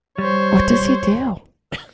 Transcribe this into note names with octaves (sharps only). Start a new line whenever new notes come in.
G3 C5 C#5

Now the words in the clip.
what does he do?